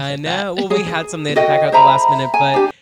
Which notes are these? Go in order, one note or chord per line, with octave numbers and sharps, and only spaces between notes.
G#4
F#4 A4 D#5 G5
C5 E5 A#5 B5
G#5
D4 G4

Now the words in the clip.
I at know. Well, we had some they had to pack out the last minute, but